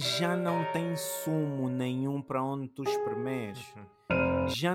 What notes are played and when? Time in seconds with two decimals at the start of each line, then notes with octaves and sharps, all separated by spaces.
0.01 G3 E4
0.48 F#3 D#4 A4 A#4
2.86 G#4
4.10 F1 C5 F6 D#7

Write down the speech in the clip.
já não tem sumo nenhum para onde tu espremes. Uhum já